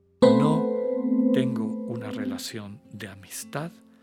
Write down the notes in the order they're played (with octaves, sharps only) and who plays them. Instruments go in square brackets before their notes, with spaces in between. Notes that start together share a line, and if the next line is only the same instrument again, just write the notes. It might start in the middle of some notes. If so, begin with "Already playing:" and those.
[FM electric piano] A3 B3 C4 B4 C5